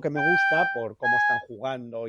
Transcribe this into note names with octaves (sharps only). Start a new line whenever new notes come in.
G5
G#5